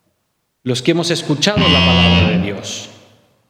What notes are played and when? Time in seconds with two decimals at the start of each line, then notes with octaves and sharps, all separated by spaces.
1.57 F2 C6